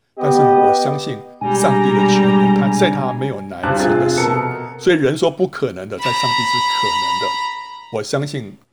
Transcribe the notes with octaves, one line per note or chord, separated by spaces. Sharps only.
B3 G4 D#5
B2 G3 G#3 D4 G#5 A#5
G2 G3 C5 F#6
C3 F4 G#4 A6
B2 A4 A#4 C#7
A#5 B5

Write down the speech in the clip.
但是呢，我相信上帝的全能，他在他没有难成的事，所以人说不可能的，在上帝是可能的。我相信